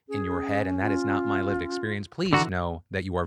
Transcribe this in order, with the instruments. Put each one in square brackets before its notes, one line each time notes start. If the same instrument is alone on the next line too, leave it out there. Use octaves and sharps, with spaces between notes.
[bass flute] C#4 [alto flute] G#4
[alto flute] F4
[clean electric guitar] D3 F#4 [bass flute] E3 [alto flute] A#5